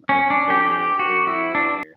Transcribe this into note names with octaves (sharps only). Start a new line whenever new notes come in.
C#4
D4
G4
G4
F#4
E4
D4